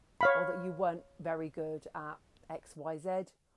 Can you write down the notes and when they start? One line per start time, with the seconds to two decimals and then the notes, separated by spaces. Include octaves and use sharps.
0.21 C#5 F5 B5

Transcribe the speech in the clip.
or that you weren't very good at XYZ